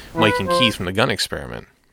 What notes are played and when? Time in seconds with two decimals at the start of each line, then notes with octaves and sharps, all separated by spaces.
0.16 E3 B4
0.47 F3 C5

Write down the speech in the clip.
Mike and Keith from the Gun Experiment.